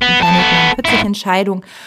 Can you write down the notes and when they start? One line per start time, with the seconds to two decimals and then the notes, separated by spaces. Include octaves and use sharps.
0.02 B3
0.20 F2 A5
0.38 B3 A4
0.85 G#2 E4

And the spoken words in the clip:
Planet 49 Entscheidung,